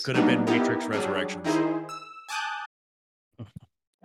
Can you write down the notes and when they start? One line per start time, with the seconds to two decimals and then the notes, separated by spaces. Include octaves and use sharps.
0.14 F#3 G3 A#3 B3 D4 D#4
0.47 B3 D#4 E4 G4 A#4
0.93 F#3 G3 D4 G#4
1.44 D#3 D#4 E4 G#4 C5
1.89 E6
2.29 G#5 A5 D6 D#6 F#6 G6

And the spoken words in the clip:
it could have been Matrix Resurrections.